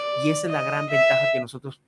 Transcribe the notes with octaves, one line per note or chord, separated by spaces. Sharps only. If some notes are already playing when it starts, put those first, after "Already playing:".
Already playing: D5
D#5
E5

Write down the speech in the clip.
Y esa es la gran ventaja que nosotros